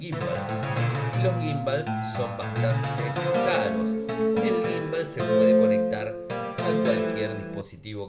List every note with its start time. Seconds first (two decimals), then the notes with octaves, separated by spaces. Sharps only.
0.12 E3
0.21 D3 F3
0.35 G2
0.49 A2
0.63 C#3
0.76 A#2 D3
0.90 A#2
0.95 C#3
1.13 A#2
1.87 A2
2.15 G2
2.42 A2
2.56 A#2
2.70 C#3
2.83 C#3
2.98 C#3 E3
3.16 D3 F3
3.34 G3 A#3
3.53 A3 C#4
4.09 A3 C#4
4.36 G3 A#3
4.64 E3 G3
5.19 F3 A3
6.30 G3 A#3
6.58 F3 A3
6.85 E3 G3